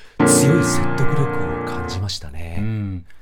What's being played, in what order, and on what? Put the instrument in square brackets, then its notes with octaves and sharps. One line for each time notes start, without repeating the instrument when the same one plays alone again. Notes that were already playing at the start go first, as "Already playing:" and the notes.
[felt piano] F2 A#2 D3 F3 C#4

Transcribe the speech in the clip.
強い説得力を感じましたうね、ん。